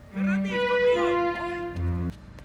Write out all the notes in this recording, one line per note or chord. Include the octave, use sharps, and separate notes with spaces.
G3
B4
F4
F2